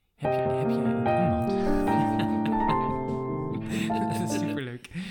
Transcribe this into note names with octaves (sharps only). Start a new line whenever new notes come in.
C3 D#5 G5
C3
A#3
A#3
A#2 D#5 G5
A#2
G3
D4
A2 G5 A#5
A2
A2
A3 A5
A#5
C3 A5 C6
C3
C3
D#3
A2
A2
A2 F5 A5
A2
D4